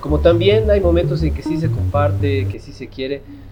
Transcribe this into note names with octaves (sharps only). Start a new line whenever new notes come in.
D2
A2
A2
D2
D#2
D3
D2
D#4
A#2
F#2
G2
G2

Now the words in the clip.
Como también hay momentos en que sí se comparte, que sí se quiere,